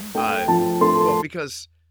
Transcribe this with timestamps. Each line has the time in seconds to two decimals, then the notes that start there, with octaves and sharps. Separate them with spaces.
0.15 A3 G5
0.48 F3 A5
0.81 A3 C6